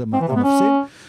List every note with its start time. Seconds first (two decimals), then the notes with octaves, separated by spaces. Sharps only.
0.13 C4
0.21 E3
0.28 C3
0.36 B3
0.43 C#4